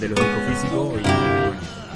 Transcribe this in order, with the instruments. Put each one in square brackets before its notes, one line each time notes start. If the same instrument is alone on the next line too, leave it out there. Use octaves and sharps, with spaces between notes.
[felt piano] G#3 C#6 [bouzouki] B3 C#4
[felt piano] E3 D5
[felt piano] G1 C3 F#4 [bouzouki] A#3 E4 G4